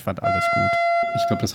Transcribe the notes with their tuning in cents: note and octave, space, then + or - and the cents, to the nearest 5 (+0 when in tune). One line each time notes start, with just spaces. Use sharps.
F5 -35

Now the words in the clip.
fand alles gut. Ich glaube, das